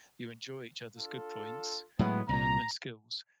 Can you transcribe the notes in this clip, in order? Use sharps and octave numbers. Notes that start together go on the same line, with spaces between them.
D4 F4 A4
A2 F#3 G#3 B3
C2 A#2 A#5